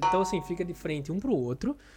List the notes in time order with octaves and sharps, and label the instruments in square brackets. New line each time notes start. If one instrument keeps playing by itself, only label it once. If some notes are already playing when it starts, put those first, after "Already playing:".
[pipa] F#3